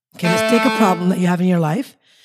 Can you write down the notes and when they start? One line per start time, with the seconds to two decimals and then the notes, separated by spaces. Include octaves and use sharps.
0.24 A3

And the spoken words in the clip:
Okay, let's take a problem that you have in your life